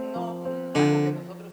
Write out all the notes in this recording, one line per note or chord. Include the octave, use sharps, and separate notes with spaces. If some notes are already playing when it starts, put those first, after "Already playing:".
Already playing: A3 C4
F3
C4
D3 F3